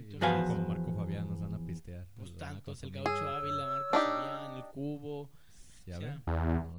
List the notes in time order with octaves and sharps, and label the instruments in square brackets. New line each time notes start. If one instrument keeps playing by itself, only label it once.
[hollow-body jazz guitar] E2 F3 F#4 B4 F5 G#5
[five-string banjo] G#4 [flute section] C#5 E6
[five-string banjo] D4 D#4 G4
[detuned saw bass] E2